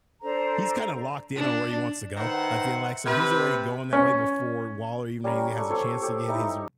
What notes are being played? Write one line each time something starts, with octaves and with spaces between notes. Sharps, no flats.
D4 A4 C5 A#5
D4
D#3 B4 C5 E5 F#5
C3 C4 B4 E5 B5
C#4
G3 C#4 A#4 G#5
G4 A4 C#6
G4 A4 C5 C#5
G4 A4 C#5
D#4 E4 G4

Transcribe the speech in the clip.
he's kind of locked in on where he wants to go. I feel like so he's already going that way before Waller even really has a chance to get his